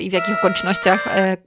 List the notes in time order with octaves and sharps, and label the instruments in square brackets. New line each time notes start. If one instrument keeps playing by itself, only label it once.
[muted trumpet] A#4 [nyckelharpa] E5
[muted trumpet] C5 [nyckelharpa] D5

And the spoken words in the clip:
i w jakich okolicznościach e,